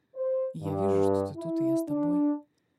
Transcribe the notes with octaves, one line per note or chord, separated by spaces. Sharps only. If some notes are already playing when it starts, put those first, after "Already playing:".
C5
G2
E4
D4